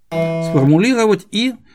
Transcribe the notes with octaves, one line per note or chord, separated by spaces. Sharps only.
E3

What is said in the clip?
сформулировать и